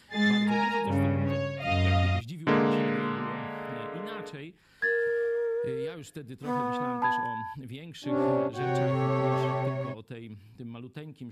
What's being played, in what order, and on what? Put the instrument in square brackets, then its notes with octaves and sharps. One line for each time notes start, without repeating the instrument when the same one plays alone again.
[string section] G#3 G#4 A6 C7
A#4 G#5 A#5
G2 C#3
C#5
F#2 D#5 F5
[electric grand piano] D3 G#3 A#3
[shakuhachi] A#4 [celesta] G#6 A6
[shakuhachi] B3
[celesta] A5 B5 G#6
[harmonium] C3 C#4 D4
[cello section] C3 C#5 [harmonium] F#4 F#5 G5
[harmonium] G4 A4